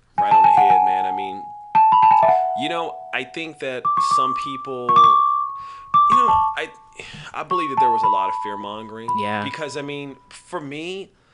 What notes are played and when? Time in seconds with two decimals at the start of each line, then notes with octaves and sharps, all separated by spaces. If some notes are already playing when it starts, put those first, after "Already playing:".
0.18 G#5
0.31 A5
0.44 G#5
0.57 F#5
0.70 G#5
1.75 A5
1.92 B5
2.02 A5
2.11 G#5
2.23 E5
2.28 F#5
3.85 D6
3.97 C#6
4.11 D6
4.89 C#6
4.96 D6
5.04 C#6
5.94 D6
6.12 C#6
6.28 A5
7.51 C#6
7.77 A5
8.04 B5
9.08 B5